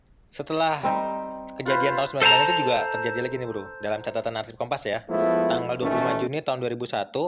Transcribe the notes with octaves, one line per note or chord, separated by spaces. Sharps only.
G3 C4 D#4
F4 B4 C5
A4 C5 F5 A5 A#5
F3 G#3 A3 B3 E4
A1 D#3 A3 C#4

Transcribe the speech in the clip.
setelah kejadian tahun 99 itu juga terjadi lagi nih bro dalam catatan arsip Kompas ya tanggal 25 Juni tahun 2001